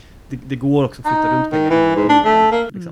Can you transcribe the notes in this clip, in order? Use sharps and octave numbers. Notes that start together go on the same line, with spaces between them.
D#4
D#3
E3
G#2
D4
A3
A#3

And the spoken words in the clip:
det, det går också att flytta runt pengar inom kommunen. Liksom.